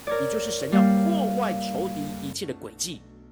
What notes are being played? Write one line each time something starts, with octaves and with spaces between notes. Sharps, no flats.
A#4 C#5 D5
G3 A#3 F5